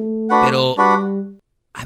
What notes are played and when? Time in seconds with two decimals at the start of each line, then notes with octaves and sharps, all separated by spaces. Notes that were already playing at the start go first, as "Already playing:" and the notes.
Already playing: A3
0.30 D4 F#4 B4 F#5
0.77 G3 D4 F#4 B4 F#5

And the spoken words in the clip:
pero a